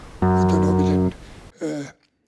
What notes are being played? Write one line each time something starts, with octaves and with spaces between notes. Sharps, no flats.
F#2